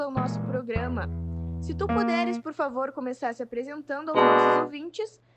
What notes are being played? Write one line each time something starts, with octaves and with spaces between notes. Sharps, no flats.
A#2 E3 G#3
E2
A#3
B2 G#3 D4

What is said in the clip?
ao nosso programa. Se tu puderes, por favor, começar se apresentando aos nossos ouvintes